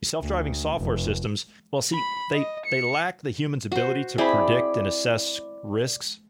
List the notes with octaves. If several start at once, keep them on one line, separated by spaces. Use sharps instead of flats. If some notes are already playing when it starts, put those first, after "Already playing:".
D2
F1
B5
D#5
C#7
F#4 C5
C4 E4 G#4 D5 B5